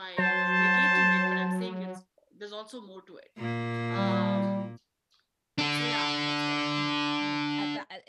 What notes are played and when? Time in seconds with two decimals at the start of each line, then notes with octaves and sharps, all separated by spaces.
0.18 F#3 C5 A5
3.37 A#2 A#3
3.97 G3
5.59 D4 A4